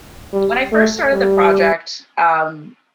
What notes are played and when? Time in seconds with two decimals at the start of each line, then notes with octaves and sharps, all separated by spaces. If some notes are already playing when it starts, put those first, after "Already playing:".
0.33 G3
0.72 A3
1.12 G3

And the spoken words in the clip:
when I first started the project, um,